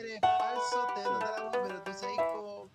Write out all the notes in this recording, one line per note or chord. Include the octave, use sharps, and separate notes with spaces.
A3 F#5
A3
B4
B4
G4
B4
A3
G4
B3
G3
G3
B3
E3 E5